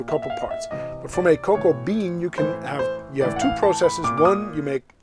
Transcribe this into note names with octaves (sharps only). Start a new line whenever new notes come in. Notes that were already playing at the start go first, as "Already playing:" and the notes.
Already playing: A#2
E5
E5
F5
D#5
E5
C3 E3 D#5
D5
A2 E3 C#5
A2 E3 C5
C5
A2 E3 D5
F#5
F5
A5
B5
A#2 D6
D6
D#6